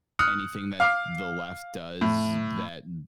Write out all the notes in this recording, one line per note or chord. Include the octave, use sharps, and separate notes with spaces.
D#6 F6 F#6 C#7
F5 D6 F6 C7
A2